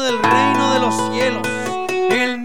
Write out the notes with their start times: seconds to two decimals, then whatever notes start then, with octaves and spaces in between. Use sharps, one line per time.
0.09 B4
0.24 A2
0.31 F#4
0.54 B3
0.76 B4
0.99 B4
1.20 B3
1.44 B3
1.66 F#4
1.89 F#4
2.11 B3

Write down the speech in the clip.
del reino de los cielos. En el